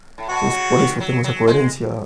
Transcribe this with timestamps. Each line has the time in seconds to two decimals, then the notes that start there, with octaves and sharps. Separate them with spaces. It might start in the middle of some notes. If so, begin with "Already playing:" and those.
0.18 A2
0.29 B2 F#4
0.53 C#3
0.77 D#3
1.00 F#3
1.24 F#3
1.47 G#3